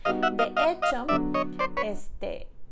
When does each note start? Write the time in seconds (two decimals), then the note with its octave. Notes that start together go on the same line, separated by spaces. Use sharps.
0.05 G3 B3 D#4 F#4 D#5 F5
0.23 E5 F#5
0.39 D#5 F5
0.57 D#5 F5
0.82 D#5 F5
1.08 D3 F#3 B3 D4 D5 E5
1.34 C#5 D#5
1.59 C5 D5
1.77 B4 C#5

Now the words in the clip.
De hecho, este,